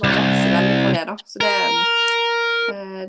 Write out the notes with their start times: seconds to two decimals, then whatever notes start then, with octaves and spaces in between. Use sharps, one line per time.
0.04 C2
1.41 A#4